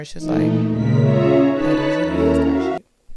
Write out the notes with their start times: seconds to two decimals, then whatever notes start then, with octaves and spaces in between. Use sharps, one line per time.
0.17 A#2 E3 A3 D#4
0.68 D#2 A#2 C#3 G#3 A#4 B6
0.98 C#4 F4 G#4 C#5 E5 A#5
1.50 D#4 B4 C#5 A5 F#6 B6
2.00 D#2 C#4 E4 A4 A#4 A#5
2.43 F#4 E5 F5